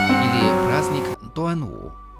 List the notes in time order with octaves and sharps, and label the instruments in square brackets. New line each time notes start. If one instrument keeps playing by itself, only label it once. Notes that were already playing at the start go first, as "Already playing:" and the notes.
Already playing: [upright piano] G2 [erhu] F#5
[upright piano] C4
F#3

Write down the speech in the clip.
или «Праздник Дуанву»–